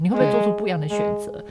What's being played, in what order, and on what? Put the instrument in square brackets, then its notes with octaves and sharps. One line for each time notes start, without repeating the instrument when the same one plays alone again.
[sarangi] G#3
G#3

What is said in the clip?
你会不会做出不一样的选择？